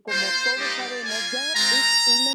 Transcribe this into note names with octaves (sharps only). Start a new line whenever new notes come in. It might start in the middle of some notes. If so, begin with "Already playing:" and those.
A#3 F4 C5
G3 A#3 D#4 G4 D5
A#3 F4 G#5
G#3 C4 F4 A#5